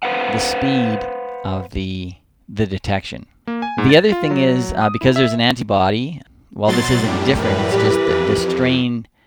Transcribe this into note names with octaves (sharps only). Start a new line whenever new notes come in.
B4 C5 F5 F#5
A#3
G#5
G#2
A6
F4
F#3
D#6
E4
E5
B2 F#3 C6 A6
F#2 A2 G3 D4
E3 A#4 B4
G4
F2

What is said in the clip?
the speed of the the detection. The other thing is uh, because there's an antibody. While this isn't different, it's just the, the strain.